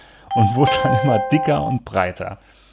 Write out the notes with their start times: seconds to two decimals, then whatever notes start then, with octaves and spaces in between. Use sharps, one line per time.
0.31 G5
0.67 C5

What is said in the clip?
und wurde dann immer dicker und breiter.